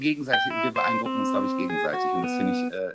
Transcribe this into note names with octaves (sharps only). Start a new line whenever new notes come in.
G5
E4
C5
C4
G#4
F#4
B3